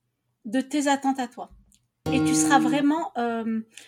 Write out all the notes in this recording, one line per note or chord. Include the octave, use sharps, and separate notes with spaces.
D#3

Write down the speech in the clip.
de tes attentes à toi. Et tu seras vraiment, euh,